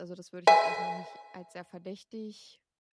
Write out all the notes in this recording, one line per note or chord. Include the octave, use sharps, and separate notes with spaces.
E5 G#5